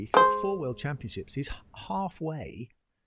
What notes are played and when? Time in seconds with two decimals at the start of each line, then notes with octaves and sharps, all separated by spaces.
0.14 G#3 C5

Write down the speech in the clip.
He's got four world championships. He's halfway